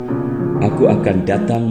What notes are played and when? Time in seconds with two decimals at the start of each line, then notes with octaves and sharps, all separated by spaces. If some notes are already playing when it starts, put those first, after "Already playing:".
Already playing: B2
0.08 A#2 C#3
0.39 C#3 F3
0.55 D#3 F#3
0.71 D#3 F#3
0.86 F3 G#3
1.33 F3 G#3